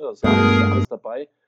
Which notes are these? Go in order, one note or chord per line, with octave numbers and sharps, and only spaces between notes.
G2 B2 G#3 A3 G#4 A#4 D#6